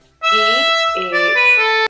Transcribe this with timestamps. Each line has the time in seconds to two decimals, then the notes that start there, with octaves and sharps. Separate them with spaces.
0.23 E5
1.13 D5
1.36 B4
1.58 A4